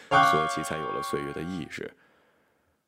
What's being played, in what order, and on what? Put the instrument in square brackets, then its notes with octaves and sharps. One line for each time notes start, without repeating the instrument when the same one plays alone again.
[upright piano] C#5 F5 G5 C#6 D6 F#6